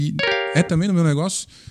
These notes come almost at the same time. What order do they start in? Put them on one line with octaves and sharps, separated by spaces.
C#5 A#4 G4 F5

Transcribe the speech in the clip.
é também no meu negócio,